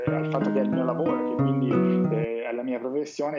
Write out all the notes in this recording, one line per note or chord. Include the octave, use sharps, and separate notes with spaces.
D#3
G#3 D#4
E3
B3 D#4
C#3
F#3 B3 E4
D#3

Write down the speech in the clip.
al fatto che è il mio lavoro e che quindi eh, è la mia professione